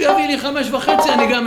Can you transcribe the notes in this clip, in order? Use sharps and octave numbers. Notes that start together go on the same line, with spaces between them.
G4
G4
D#4
D4
C#4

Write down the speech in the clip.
יביא לי חמש וחצי אני גם